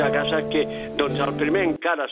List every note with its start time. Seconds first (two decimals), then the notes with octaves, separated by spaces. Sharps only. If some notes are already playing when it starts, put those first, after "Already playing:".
Already playing: D3 F3 A3 D4
1.06 D3 G3 B3 D4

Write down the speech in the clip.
a casa que doncs, el primer encara